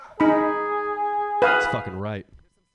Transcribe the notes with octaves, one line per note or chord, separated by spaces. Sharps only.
D#4 G#4 B5
B4 F5 D#6